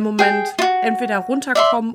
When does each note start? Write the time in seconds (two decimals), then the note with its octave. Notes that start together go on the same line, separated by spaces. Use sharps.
0.19 G#4 G5
0.59 F4 F#4
1.55 D5 E5 C6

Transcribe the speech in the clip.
Moment entweder runterkommen